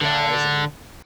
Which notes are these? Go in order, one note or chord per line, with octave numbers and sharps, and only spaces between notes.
D3 D4